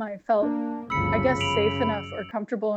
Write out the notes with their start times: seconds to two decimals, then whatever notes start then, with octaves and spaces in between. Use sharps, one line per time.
0.42 A#3 D4
0.90 G1 D2 C#3 F3 B5 E6 C#7
1.41 F#2 D7 F7 F#7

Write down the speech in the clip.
I felt, I guess, safe enough or comfortable